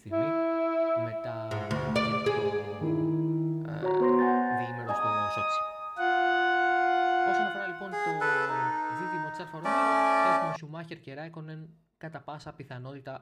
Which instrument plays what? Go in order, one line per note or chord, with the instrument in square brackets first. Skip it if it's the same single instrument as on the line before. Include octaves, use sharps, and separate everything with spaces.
[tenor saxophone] E4
[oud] G#2
D2
D5
G#4
[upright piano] D#3 E4
[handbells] F#4 C#5 A#5
B3 C5 C6 A#6
F#5 G#5 G6 A6
[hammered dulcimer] D#5 G#5 A#5 [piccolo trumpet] D#6
[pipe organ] F4 F#5
[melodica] G#4
A4 B4
D#4
A3 C#4 D5